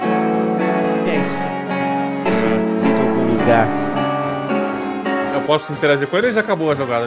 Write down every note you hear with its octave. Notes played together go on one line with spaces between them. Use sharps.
F#2 E3 A3 C#4 F#4
F#2 E3 A3 C#4 F#4
F#2 C#3 G#3 C#4
F#2 C#3 G#3 C#4
A2 F#3 C#4 E4 A4
A2 F#3 C#4 E4 A4
C#3 G#3 D4 F#4
C#3 G#3 D4 F#4
G#2 G#3 C#4 F#4 C#5
G#2 G#3 C#4 F#4 C#5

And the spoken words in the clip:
É estranho. Isso É. de algum lugar. Eu posso interagir com ele ou já acabou a jogada?